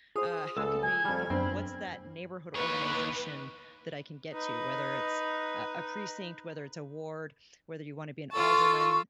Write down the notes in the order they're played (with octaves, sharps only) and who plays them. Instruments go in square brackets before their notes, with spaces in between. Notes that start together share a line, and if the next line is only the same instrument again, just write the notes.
[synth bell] F4 D#6 [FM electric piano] G#4 C5
[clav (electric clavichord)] C#2 [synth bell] A4 [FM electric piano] E6
[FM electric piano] G#5 [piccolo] G#6
[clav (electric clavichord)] F2 G3 [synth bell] F6
[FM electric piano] F#2 B3 D4 [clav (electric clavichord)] C4 [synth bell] C5 [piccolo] B5
[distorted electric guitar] D#2 C#5 [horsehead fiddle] B4
[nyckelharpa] D#4 B4
[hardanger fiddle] F4 A4 [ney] C#6